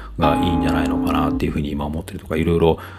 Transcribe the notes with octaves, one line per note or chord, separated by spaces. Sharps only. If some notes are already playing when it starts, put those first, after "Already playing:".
D3 C4 G#5